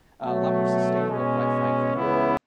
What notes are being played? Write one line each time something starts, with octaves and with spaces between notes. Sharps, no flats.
B2 F#3 A3
B2 G#3 C#4
C#2 C#3 E3 B3 E4